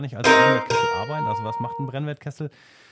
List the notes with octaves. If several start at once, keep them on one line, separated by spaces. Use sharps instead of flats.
C4 D#4 A#4
A#4